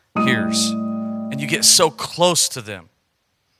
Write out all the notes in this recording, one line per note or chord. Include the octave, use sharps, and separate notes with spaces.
A2 G3 D#5 D#6 D#7